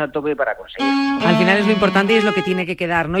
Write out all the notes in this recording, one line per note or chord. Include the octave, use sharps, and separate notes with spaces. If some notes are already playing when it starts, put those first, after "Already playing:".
C#4
A3
F#3
G#4